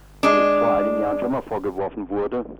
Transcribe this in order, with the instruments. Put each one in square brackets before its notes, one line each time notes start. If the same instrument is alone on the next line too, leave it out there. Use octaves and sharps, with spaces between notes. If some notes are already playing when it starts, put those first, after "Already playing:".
[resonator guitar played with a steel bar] G#3 D4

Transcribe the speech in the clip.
vor einigen Jahren schon mal vorgeworfen wurde.